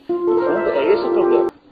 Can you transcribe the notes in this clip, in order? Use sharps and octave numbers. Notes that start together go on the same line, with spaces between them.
F4
A4
A#4
C5
D5
E5
D5
A#4
A4
F4
G4
F4
G4
A4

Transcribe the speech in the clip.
No fundo, é esse o problema.